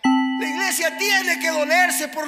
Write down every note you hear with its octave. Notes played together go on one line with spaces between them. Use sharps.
C4 A5 B6 F#7